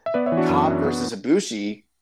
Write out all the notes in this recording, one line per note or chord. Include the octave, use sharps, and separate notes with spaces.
E5
B3 B4 D5
C#5 E5
E3
D4 F#4
F#2
F#2
B3